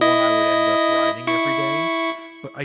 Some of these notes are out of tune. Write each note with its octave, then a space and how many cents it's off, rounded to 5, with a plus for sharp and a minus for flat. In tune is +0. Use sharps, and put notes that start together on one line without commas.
E4 +0 D#5 +0
E4 +0 C#6 +0